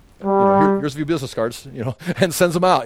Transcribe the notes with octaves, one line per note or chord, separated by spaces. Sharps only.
G3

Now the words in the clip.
Uh, you know, here, here's a few business cards, you know, and sends them out.